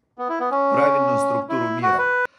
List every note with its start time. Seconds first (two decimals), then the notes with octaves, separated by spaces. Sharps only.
0.18 B3
0.29 E4
0.40 B3
0.51 C#4
1.49 E4
1.83 F#4
1.98 B4